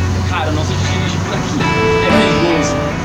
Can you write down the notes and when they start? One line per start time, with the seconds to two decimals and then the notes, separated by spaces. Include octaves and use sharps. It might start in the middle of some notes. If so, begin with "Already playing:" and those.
1.60 E4 A4
2.09 D#3 A3 D4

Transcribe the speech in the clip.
Cara, não sei dirigir por aqui. É perigoso.